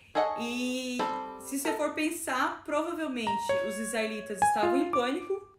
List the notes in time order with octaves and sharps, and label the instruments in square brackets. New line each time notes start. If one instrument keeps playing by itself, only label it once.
[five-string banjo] G#4 A4 C#5 D#5 F#5
G3 C4 A4 B5
A4 A#4
[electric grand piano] A#5
C#5
G#5
F4
D6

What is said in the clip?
E se você for pensar, provavelmente os israelitas estavam em pânico,